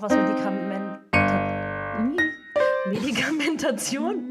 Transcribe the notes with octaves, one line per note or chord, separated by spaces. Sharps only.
C4 D#4
G1 C#7 D#7
A#6
C5 D5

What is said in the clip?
was Medikament Medikamentation,